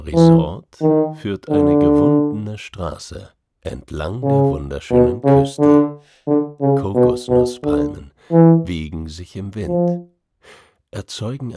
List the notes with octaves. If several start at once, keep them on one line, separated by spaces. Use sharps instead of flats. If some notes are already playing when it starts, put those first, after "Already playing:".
E3
D#3
D3
C#3
B2
C#3
D3
D3
C#3
B2
B2
D3
E3
F3